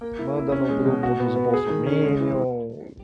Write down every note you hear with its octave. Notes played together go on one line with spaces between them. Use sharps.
A#3
E4
E4
C#4
G#3
B2
F#4
B3
B3
G#4
D#3
C#4
G#3
E3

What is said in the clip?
manda no grupo dos Bolsominion.